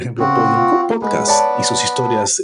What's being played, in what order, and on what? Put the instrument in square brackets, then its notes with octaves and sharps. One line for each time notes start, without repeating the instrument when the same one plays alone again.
[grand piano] C#3 [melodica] C4 F#4
[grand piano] F4
[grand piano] G#3 [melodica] B3
[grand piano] C#5 D5 A5